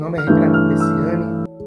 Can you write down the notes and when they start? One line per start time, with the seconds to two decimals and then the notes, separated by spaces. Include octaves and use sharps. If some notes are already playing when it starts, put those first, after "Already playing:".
0.18 F6
0.27 G2 E3 A3 G6
0.54 F6
0.80 E6